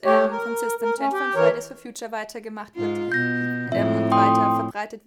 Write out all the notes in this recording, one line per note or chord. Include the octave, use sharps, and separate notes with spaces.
A3 G4 C#5
A#4
A#4
C#4
G4
E3 A#4 C#5
G#2 F4
B2 G6 A#6
F2 A2 E5
G5 C6 D#6